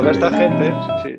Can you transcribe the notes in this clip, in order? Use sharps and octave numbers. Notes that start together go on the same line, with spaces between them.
C#4 G4 A#4
A3 D4 D#5 F#5 G#5
B2 E3 G3 C#4 D#4 E4
E4
E5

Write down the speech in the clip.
Toda esta gente, sí.